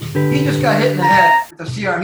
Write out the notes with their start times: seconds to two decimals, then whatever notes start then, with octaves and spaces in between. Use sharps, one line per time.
0.15 D3 G4 B4
1.03 A#5